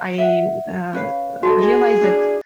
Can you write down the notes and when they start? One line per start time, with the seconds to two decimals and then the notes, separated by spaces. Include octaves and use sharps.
0.18 E5 F#5
0.93 C#4 B4 F5
1.43 F#4 A4 A5
1.58 G#4 D#5
2.01 D4 E4 D5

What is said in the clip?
i uh, realized that